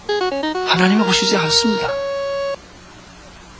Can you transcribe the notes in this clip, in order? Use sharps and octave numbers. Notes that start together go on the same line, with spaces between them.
G#4
F#4
C#4
D#4
F#4
F#4
A#4
C#5